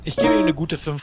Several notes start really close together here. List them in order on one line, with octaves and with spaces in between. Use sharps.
C#5 D#5 D#4 E4